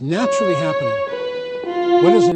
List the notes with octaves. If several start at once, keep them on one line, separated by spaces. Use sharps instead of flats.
C#5
B4
F4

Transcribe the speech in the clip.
naturally happening. What does it